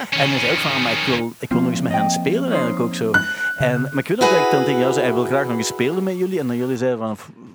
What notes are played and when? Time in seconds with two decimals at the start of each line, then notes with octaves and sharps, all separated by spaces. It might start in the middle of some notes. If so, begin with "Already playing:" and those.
0.13 D#3 C#4
1.51 F3 A#3 C4 F4
1.91 D#5 G5
2.51 C#4 D#4 C5
3.14 F#6
3.60 C#3
4.21 E4 F#4 G#4 B4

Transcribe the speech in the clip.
en hij zei ook van, ah, maar ik wil, ik wil nog eens met hen spelen eigenlijk ook zo. En, maar ik weet nog dat ik dan tegen jou zei, hij wil graag nog eens spelen met jullie. En dan jullie zeiden van, "F-